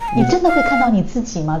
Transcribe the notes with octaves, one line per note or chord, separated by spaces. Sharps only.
A#5
G#5
F#5
F5